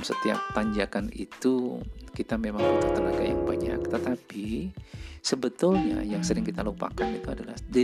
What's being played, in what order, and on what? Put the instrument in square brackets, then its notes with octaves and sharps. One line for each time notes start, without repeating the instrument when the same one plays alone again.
[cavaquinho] C5
G4
[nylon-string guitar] F2 C#3 E3 F3 C#4 D#4
[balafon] D#4 G5
F3 A3
F#4 A#4 G5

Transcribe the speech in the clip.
setiap tanjakan itu kita memang butuh tenaga yang banyak. Tetapi sebetulnya yang sering kita lupakan itu adalah di